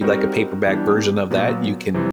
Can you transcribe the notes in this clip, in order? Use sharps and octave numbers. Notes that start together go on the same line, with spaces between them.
G3 C4 D#4 F#4 A#4
E3 G3 B3 D4 G4
A#2 F#3 B3
C3 E3 G3 C4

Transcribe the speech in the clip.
you'd like a paperback version of that, you can